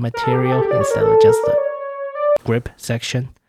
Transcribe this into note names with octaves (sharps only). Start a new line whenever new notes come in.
A#4
A4
G4
G4
A4
G4
D5
C#5
A#4
A4
A#4
D5
C#5
D5